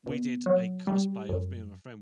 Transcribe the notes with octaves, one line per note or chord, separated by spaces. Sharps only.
B2
F#3
G3
F#2